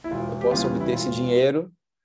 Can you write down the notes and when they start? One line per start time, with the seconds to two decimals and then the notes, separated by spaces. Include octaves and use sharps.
0.04 E4
0.11 E1 F4
0.41 G4
0.52 E2 C#3 E3 G3 F4
0.80 E4
0.92 E1 F4